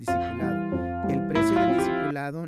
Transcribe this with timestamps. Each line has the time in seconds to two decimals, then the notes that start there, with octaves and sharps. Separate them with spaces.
0.08 F2 F4
0.39 E3 G3
0.72 F2
1.04 E3 G3
1.35 A2 E4
1.56 F4
1.68 F3 C4
1.78 G4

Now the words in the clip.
discipulado. El precio del discipulado